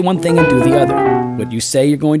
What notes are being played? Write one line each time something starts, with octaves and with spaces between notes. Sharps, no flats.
E3
A#4
D2 B4
C#3 E4
F4
C#3
G#4
G4
B2 F#4